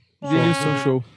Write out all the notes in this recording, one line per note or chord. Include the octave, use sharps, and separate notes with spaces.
C#4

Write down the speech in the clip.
Denilson Show.